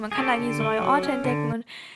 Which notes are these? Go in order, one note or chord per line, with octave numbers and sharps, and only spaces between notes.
G#4
C#4 G4 A4
D3
A3
F#3
C#4
D3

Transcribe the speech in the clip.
Man kann da irgendwie so neue Orte entdecken und